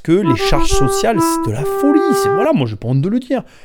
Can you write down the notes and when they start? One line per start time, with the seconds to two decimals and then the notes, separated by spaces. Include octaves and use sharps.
0.22 E4
0.38 G4
0.52 E4
0.68 G4
1.13 E4
1.58 G4